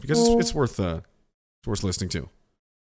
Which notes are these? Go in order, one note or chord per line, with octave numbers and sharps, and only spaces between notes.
A#3